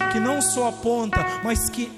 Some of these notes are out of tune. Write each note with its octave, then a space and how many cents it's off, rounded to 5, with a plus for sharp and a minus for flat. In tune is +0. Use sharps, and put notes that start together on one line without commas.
F#4 +40
F#4 -10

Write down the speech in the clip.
que não só aponta, mas que